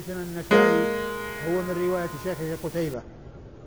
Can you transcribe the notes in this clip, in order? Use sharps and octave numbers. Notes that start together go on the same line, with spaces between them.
G#3 A#3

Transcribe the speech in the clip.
سنن النسائي هو من رواية شيخه قتيبة.